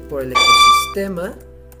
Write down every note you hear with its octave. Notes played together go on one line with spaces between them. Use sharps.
D6